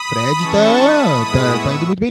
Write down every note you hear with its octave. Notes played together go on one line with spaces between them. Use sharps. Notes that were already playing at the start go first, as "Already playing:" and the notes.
Already playing: B5 D#6
E3 G#3 C#4 E4 A5 C#6
B5 D#6
A2 G#3 B3 E4 B5 D#6
C#6 E6